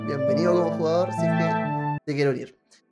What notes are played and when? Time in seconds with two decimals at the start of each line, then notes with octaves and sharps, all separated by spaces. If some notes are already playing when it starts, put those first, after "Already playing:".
Already playing: A2 D5
0.26 E3 A3 E4
0.72 A2 G5
1.02 A5
1.17 E3 A3 E5
1.26 G5
1.32 A5
1.63 D3